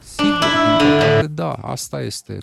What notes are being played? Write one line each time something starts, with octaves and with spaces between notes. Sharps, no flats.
D4
E4
D3
A2